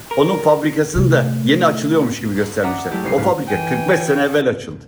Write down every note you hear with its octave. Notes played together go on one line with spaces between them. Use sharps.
A#4
C3 A3
D5 E5 F#5 A#5 D6 D#6
E6
F#3 G#3 A3 C#4 E4 G4
F#1 C2 C#4 D#4 C7
G#2 A3 B4 F5
E3 G5 G#5